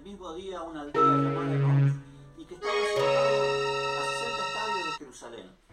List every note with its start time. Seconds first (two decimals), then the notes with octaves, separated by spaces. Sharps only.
0.94 C#3 E4 A#4 E6
2.60 G#4 D#5 C#6
2.96 C#3 B3 A#5 E6